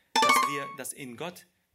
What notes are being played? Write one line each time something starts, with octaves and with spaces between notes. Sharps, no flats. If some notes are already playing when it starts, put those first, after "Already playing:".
A5
D5
C#6
C6
C#6